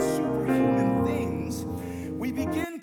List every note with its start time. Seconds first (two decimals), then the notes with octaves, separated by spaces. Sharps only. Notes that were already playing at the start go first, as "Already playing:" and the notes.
Already playing: C2 C3 D#3 D#4 F4 G4 A#4
0.24 C2 A#3 D#4
0.48 C4 F4
0.60 A#2
0.71 G3
0.95 F2 A#3
1.31 D#3
1.67 F2
2.03 D#3
2.37 F2 D#4
2.46 F4